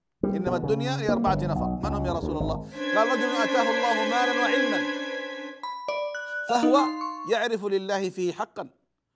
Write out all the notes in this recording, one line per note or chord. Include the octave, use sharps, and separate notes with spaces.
G3
B2
C#3
A#3
G1
B1
C#2
E2
D2
G#1
C#4 D4 B4 C5 G#6 B6
B5
D5
F#6
F5
D#4
C6
C#6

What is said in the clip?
إنما الدنيا لأربعة نفر. من هم يا رسول الله؟ قال رجل آتاه الله مالا وعلما فهو يعرف لله فيه حقا